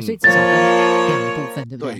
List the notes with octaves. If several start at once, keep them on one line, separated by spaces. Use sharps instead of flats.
F3 A#3 C#5 A6